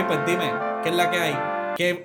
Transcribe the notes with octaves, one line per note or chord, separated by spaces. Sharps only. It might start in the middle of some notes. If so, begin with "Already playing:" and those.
Already playing: A3 C4 F4
A3 C4 F4 D5
F5
G3 D4 F4 A4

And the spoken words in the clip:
pues dime. ¿Qué es la que hay? ¿Qué